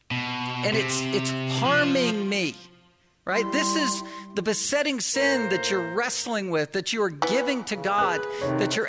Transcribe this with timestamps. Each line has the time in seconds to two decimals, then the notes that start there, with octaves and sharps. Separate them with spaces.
0.11 B2
0.73 C3
1.65 F3
3.33 G3 E4 C6
5.15 A2 A#3 A#4 C5 A#5
7.22 E3 B3 B4
7.69 C#3
7.98 G#4 B4 F#6
8.41 C3 D#3 A3 C#5